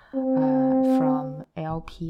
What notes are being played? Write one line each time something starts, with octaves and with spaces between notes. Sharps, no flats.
C4